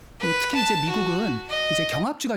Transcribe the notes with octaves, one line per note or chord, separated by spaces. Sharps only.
B4
A5
F#4
D#5